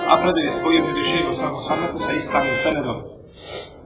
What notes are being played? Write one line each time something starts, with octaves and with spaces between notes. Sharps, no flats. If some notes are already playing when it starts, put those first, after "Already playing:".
Already playing: F4
D3 F3 C4
C3 G3 B3 F4
D3 G3 C4
D#3 G3 C4
D3 F3 C4
C3 F3 G#3 C4 G#4
D#3 G#3 C4 B4
D3 G#3 B3 C5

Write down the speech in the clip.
A predaj je svoj u samom sa iskanim senedom.